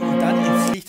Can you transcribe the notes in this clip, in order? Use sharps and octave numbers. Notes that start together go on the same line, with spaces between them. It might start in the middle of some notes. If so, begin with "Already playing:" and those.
Already playing: F3 A#3 C#4
D5